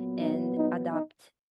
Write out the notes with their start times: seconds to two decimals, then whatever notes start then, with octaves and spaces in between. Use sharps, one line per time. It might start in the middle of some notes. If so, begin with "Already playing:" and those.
Already playing: A#2 F#3 B3
0.20 D#4
0.55 D#4
0.91 D#4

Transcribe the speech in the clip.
and adapt